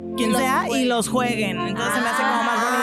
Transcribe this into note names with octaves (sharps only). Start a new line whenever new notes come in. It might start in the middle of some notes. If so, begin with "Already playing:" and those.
Already playing: F2 F3 A3
C5
D2 C3 A3
F4
D4
A3 D4